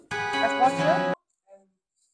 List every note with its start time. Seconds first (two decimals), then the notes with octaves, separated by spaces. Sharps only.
0.11 G4 G#4 B4 F#5
0.33 C#4 B4 F#5 G#5 B5
0.64 F3 B4
0.77 E2 F3 F#3 E4 F#4 G#4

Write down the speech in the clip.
Was braucht ihr?